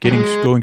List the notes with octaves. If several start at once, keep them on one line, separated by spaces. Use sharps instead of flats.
F#3
G#3